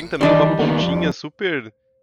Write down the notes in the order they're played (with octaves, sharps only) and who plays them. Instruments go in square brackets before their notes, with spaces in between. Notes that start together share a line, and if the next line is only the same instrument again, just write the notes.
[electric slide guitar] D#3 E3 [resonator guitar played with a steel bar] G3 D4 D#5
[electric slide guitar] D#3 A#3 B3
F2